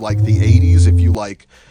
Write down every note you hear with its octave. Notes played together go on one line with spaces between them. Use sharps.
G#2
A2
F#2
F2